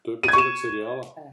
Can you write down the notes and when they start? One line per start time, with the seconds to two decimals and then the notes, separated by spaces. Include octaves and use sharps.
0.23 D#7
0.28 G#6
0.33 C#6
0.38 E7